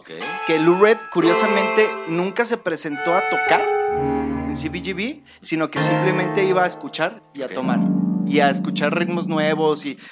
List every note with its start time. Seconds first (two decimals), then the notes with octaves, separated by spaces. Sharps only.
0.21 A4 G#5
1.22 A3 G4 A4 C5 C6
2.93 A4 F#5
3.47 G#4 G5
3.90 D#2 C#3
5.76 D#3 A3 F4 A4 C5
7.63 D#3 F#3 G#3 A#3 C#4 D4